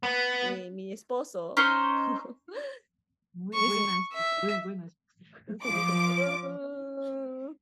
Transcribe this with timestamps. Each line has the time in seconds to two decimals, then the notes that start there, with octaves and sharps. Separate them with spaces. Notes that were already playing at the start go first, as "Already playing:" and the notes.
0.03 B3
1.57 C#4 D#4 C5
3.54 C#6
4.13 E5
5.62 F3 D6